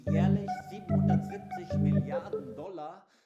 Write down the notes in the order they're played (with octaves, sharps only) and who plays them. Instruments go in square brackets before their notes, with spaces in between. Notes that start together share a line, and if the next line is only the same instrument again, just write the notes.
[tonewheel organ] F#2 D3 G3 D5
F#5
F#2 D3 G3 E5
F#5
G5
F#5
F#2 D3 G3 D5
D5
C5
A4